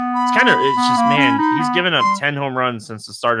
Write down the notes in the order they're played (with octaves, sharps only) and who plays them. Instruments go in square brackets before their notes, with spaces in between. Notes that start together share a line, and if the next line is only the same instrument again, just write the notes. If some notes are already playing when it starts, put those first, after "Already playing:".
Already playing: [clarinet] B3
[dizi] B5
[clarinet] B3
A#3
C#4
D#4
B3
[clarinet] G3 [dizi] C6